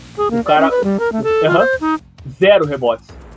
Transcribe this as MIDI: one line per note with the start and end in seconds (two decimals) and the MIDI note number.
0.18 0.31 68
0.31 0.40 58
0.46 0.55 74
0.58 0.70 61
0.71 0.81 71
0.84 0.97 55
1.00 1.11 70
1.12 1.22 57
1.24 1.45 69
1.47 1.57 65
1.59 1.75 72
1.81 1.94 63